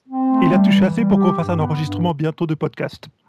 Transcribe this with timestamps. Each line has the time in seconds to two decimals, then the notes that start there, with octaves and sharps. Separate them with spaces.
0.08 C4
0.29 A3
0.50 G3
0.72 E3
0.94 G3
1.15 G4
1.37 G2
1.58 B3
1.79 G2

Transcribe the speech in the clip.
il- a touché assez pour qu'on fasse un enregistrement bientôt de podcast.